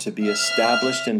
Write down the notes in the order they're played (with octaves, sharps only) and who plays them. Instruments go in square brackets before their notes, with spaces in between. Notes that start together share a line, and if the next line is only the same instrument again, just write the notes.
[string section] E5 F6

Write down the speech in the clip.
to be established in